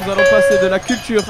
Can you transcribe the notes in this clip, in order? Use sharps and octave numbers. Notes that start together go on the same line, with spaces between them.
C#5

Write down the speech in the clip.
nous allons passer de la culture